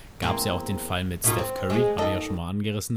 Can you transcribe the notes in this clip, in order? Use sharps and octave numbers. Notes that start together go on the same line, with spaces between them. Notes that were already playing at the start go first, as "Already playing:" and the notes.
E2 A#3 C4
B2 A#3 F4
C4
G#3
D#2 A4 D#5